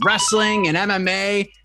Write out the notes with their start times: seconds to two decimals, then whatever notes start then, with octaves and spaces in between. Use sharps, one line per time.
0.02 C#6
0.11 A#5
0.19 B5
0.28 E6
0.36 B5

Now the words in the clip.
wrestling and MMA.